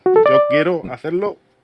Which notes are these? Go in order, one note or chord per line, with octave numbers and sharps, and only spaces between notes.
F#4
A4
D5